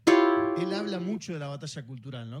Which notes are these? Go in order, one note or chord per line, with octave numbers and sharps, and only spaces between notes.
E4 F4 G4 C#5